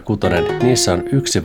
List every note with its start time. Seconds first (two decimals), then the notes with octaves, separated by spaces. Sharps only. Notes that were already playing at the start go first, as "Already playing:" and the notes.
0.24 G#2 F#4
0.37 G#4
0.49 D#3 F#4
0.60 F4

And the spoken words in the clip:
6, niissä on yksi